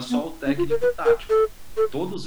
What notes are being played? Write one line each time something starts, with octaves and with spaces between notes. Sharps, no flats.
B3
C#4
F4
A#4
B4
A#4
A4
A4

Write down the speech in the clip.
só o técnico tático. Todos